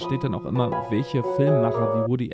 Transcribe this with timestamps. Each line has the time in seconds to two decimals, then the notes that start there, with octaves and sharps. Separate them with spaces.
0.01 F3 B5 D#6
0.55 B4 A5
0.72 F5 G#5 B5
1.23 F#3 F#5
1.47 G#4 E5
1.74 A#3 C#5 D5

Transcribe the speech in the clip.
steht dann auch immer, welche Filmmacher wie Woody